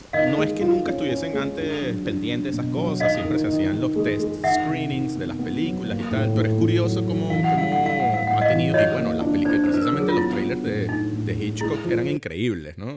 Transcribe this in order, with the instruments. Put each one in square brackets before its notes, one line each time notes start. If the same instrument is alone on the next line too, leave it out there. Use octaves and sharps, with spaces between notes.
[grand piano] D#3 [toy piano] D#5 F5
[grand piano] G#3
F4
C#4
C#4
G#3
D4
F#3
D4
F#3
B2
F#3
[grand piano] D#3 [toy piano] D#5 F5
[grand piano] D#3
D#3
D#3
G#3
G#3
[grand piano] D#3 [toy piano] E5 F#5
[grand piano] C3
D#3
B3
B3
F#3
A#3
A2
A2
A2
F#3
F#3
[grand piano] E3 [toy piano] F5
[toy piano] F#5
[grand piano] G3 [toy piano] F5
[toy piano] F#5
[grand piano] G3
[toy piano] F5
[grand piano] A2 [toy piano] F#5
[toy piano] F5
[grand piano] A2 [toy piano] F#5
[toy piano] D#5 F5
[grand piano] E3
[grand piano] F#4 [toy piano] C#5 D#5
[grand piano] A#3
D4
[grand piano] D4 [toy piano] C5 D5
[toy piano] C5
[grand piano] D4 [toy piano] B4
[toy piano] A#4
[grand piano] F#3
[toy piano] G#4
F4
[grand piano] B3 [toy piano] E4
[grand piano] B3
A2
[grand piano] A2 [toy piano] D#4
[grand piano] A2
G#3
[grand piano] G#3 [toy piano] E4
[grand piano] F3